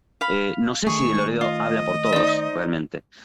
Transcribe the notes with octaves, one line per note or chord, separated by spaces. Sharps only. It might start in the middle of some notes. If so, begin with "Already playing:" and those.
F5 B5
D#3 A3 G#4 C#6
F4 D#5
D#4 C5 D5 D#6